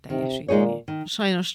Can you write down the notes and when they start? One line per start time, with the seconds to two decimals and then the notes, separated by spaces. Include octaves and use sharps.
0.10 C3 D#3
0.48 A#2 G#3 D#4 G#4 C#5
0.88 D#3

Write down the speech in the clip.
teljesíteni. Sajnos